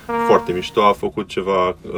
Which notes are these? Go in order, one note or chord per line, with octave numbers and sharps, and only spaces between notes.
A#3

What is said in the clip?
foarte mișto, a făcut ceva uh,